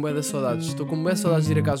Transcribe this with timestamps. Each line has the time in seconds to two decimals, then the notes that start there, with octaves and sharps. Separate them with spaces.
0.10 C4
0.29 G#3
0.49 E3
0.68 C#3
0.87 C4
1.07 G#3
1.26 D#3
1.46 G#2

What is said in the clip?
bué de saudades. Estou com bué saudades de ir a casa